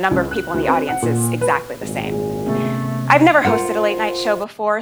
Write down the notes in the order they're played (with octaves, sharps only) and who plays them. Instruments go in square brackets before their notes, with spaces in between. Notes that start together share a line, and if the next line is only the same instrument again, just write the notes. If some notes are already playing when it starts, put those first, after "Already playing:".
[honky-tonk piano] C#2
F#6
D2
C4
F#5
A#2
B4
[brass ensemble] G#1 A#2 G#4
[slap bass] C3 B3 C#4 [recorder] A3
[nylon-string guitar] F4 A#4 C5 F#5